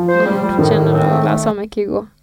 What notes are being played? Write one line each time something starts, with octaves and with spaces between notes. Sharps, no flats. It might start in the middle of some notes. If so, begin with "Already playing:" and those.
Already playing: F3
C5
G3
G3
A2 D#3
A2
C4
A3
A3